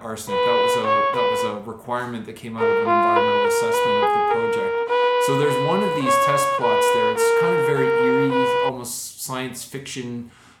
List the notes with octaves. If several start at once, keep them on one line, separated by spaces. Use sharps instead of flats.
B4
C#5
B4
A#4
F4
B4
A#4
B4
G#4
A#4
B4
B4
C#5
B4
A#4
A#4
B4